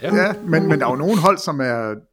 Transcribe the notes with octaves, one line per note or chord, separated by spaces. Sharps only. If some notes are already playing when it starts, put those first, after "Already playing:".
G#3 G#4
G3 G4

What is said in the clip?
Ja, ja men, men der er jo nogle hold, som er,